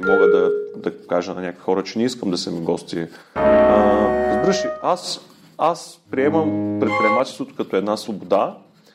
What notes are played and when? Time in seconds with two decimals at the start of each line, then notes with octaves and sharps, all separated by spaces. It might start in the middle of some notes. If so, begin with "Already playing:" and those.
0.03 G#4 A#4 F6
3.36 C#2 A3 B3 D#4 F#4 A4 D#5
6.08 G#2
6.87 C5 G#5 C6 C#6